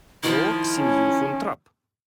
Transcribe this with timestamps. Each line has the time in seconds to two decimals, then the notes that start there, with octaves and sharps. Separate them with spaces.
0.23 D#3 F3 E4
0.78 C#4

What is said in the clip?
про сім'ю фон Трап.